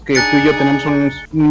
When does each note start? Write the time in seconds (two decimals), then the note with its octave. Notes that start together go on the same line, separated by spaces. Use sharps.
0.15 D4 D#4 G#4 F#6 A6 C#7